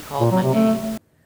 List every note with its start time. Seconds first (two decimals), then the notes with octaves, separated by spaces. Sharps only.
0.20 A#2
0.31 F#3
0.43 C3
0.54 A3